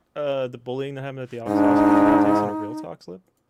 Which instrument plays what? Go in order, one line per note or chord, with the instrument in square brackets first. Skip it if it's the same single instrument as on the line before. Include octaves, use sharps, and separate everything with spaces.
[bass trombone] G#2 [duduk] D4 [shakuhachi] D#4